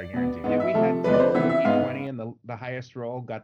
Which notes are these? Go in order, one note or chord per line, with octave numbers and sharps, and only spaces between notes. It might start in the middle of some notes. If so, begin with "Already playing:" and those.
Already playing: D5
B2 B3
G#2 G#3 B3
E5
C3 F3 A3 A4
E2 C3 F3 G#3 B4
D5
C5
C3 E3 B3 E5
E5
G#2 G#3 B3 F5